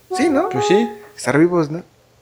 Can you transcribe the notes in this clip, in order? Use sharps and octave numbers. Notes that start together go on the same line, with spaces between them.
F#4
F#4
G#4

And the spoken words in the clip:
Sí, ¿no? Pues sí. Estar vivos, ¿no?